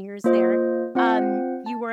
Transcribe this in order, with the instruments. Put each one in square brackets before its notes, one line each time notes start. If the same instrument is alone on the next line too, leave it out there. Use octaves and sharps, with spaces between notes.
[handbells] A#3 F4 C5 D#5
C4 F4 C5 F#5
A5